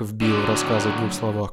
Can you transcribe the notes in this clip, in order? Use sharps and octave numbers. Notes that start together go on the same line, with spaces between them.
D3 F#3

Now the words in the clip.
в био рассказывает в двух словах,